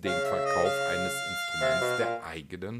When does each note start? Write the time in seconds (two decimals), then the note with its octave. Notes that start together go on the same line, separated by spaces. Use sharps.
0.06 C#3 F5
0.25 E5
0.45 D#5
0.65 F5
1.61 C3
1.81 B2
2.01 A#2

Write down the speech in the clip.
den Verkauf eines Instruments der eigenen